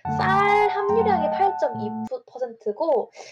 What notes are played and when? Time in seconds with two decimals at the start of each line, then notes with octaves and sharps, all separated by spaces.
0.05 F#2 D3 A3 F#5 A5
0.19 A#5 D6
0.33 A5 C6
0.47 G5 A#5
0.61 F#5 A5
0.80 C6
0.89 F#2 F#3 A3 G5 A#5
0.99 F#5 A5
1.10 F#5 A5
1.20 D#5 G5
1.32 F#5 A5
1.74 A#2 A3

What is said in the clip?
쌀 함유량이 8.2%고,